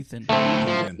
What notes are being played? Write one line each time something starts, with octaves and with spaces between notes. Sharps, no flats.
D2 A2 A3 C4
F3